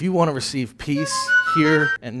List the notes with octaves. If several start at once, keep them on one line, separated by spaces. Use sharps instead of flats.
C#5
C6
F#6
E6
A#4
G6